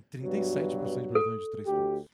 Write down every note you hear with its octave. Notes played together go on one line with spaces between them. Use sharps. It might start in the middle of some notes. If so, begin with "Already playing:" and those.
G2 B2 F#3
A4
D2 G4